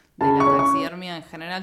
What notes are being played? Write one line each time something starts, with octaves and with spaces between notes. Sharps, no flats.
C#3 A5
C#6
C#4
C#6